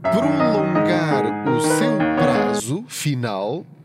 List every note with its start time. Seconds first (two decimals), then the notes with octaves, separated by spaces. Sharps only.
0.04 F#2 E5
0.22 D#3
0.40 F#2 D#5
0.57 D#3
0.75 G#2 D#5
0.93 D#3
1.11 G#2 G#4
1.28 G#2
1.46 D#3 A#4
1.64 D#3
1.70 B4
1.81 D#3 C#5
2.00 D#2
2.17 B3 C#5
2.35 G#3